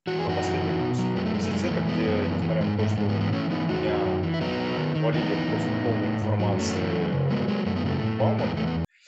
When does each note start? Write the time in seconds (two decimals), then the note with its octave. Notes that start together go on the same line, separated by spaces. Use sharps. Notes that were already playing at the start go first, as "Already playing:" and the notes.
0.07 E3 F#4
0.19 G#4
0.26 F#2 D#4 F#4
0.43 E3
0.61 E3
0.79 B2
0.98 F#3
1.16 F#2 G#3 B3
1.25 A3
1.34 F#2 G#3
1.43 A3
1.51 F#2 G#3
1.64 B3
1.70 E3 A3
1.88 F#2 G#3 B3
2.06 F#2
2.24 E3
2.42 E3
2.60 G#2 G#3
2.78 G#2 A3
2.97 G#2 G#3
3.03 C#4
3.09 G#3 B3
3.15 E3
3.21 G#3 B3
3.33 E3 A3 C#4
3.51 E3 B3 D#4
3.69 E2 D#4 F#4
3.88 F#3
4.04 F#2
4.23 E3
4.34 E4
4.41 F#3 B3 D#4
4.60 F#3
4.77 D#3
4.95 D#3
5.14 E3 B3 D#4
5.32 E3
5.49 A2
5.68 A2
5.85 A2
6.04 A2
6.22 G#2
6.39 F#3
6.58 F#2 A3 C#4
6.76 E3
6.94 F#3
7.12 C#3
7.30 F#3 G#3 B3
7.48 F#3 G#3
7.66 F#2 A3
7.76 B3
7.85 C#3 A3
8.02 A2
8.20 A2
8.39 E2 G#3 B3
8.57 E2 A3
8.67 B3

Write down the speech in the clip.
на последних курсах университета, где, несмотря на то, что в меня а, ввалили просто тонну информации э, Бауманка,